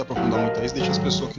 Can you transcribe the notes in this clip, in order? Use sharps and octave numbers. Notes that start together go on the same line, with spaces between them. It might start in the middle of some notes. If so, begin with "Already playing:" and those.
F#3 A3 E4 G4 F5 F#5
A#4 D#5 F5 A5
G#2 D#3 F#3 F#4 A4 F5